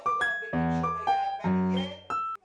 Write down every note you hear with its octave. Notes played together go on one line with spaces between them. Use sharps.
D6
G#6
E2
D6
G5
F#2
G7
E6